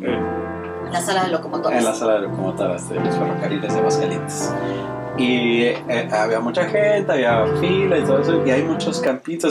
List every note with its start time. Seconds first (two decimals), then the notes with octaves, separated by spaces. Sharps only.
0.07 F2 E3 A3 C4 E4
0.79 E2 C3 F3
1.52 A2 E3 A3 D4 F4
2.24 C2 C3 F3
2.96 D3 F3 C4
3.68 G2 D3 A3 C4 E4
4.40 C2 B2 G3 D4 F4
5.13 E2 D3 G3 C4
5.85 E2 C3 F3
6.57 D3 A3 E4
7.29 F2 D3 G3
8.01 G2 D3 G3 B3
8.73 G2 F3 B3